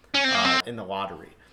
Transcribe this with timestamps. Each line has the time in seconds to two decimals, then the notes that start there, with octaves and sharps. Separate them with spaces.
0.15 C#4
0.25 C4
0.35 A#3
0.45 C4